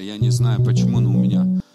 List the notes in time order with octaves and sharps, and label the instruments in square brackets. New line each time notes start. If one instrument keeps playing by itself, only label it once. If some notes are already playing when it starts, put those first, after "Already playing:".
[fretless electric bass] B2
B2
B2
F#3
B2
F#3
F#3